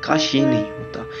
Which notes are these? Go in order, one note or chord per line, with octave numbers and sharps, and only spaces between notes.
D#4
D#4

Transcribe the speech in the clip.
काश ये नहीं होता।